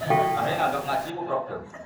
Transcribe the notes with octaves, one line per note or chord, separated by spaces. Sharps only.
F#4 A4 E5 F5 G5 C#6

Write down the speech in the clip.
Akhirnya nganggap ngaji itu problem.